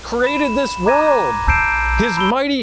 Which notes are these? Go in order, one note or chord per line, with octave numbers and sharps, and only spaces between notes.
B5 E7
A#5 D6 F#6 G#6 A#6 D#7
A5 E6 G6 C7 D7 E7
A5 B5 E6 D7 G7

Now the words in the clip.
created this world. His mighty